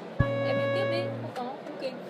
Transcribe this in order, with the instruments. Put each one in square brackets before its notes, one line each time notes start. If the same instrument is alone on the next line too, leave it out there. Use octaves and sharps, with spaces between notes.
[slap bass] A#2 C#4 [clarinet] C#5